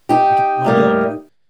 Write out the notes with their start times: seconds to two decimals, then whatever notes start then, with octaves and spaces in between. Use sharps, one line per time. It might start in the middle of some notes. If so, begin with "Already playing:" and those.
0.09 D#4 G4
0.64 A2 G3 A#3